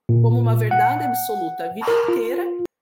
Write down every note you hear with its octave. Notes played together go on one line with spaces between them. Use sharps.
A#2
F#5
A#4
F4